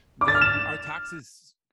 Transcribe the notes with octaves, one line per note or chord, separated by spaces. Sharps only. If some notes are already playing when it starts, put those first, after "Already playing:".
D6
A6
F6
E7